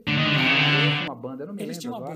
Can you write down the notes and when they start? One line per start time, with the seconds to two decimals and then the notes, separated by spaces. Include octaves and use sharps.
0.08 D3
0.17 D#3
0.26 D3
0.37 C3
0.47 C#3
0.56 D3